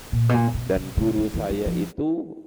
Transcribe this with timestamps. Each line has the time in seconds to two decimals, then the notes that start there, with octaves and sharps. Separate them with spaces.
0.12 A#2
0.29 B2
0.34 A#2
0.54 B2
0.76 C3
0.97 C3
1.18 D3
1.34 D#3
1.50 F#3
1.66 F3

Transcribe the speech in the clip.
dan guru saya itu